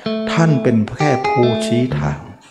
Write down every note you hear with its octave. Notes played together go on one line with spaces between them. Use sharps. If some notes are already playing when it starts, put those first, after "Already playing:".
A3
G4
G#4
A3
D2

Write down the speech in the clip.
ท่านเป็นแค่ผู้ชี้ทาง